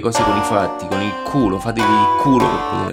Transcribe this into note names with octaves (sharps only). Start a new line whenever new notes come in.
F#3 A#3 D4
C4
E4 F#4 B4
D3 A3